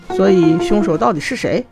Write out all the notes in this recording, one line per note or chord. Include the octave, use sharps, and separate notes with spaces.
F#4
F4
F4
F4
F4
E4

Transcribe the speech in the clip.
所以，凶手到底是谁？